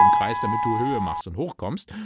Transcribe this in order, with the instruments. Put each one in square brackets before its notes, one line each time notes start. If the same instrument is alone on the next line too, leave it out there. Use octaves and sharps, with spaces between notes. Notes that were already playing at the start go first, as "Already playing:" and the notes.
Already playing: [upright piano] G#5 B5